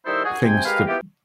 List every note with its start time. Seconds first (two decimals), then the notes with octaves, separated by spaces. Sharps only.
0.05 D#3 G3 D#4 E4 A4 C5
0.24 F#4 G#4
0.44 C3 G5 G#5
0.65 G#3 G4 A#4 B4 F5
0.87 B3 E4 F4 G4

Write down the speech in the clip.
things to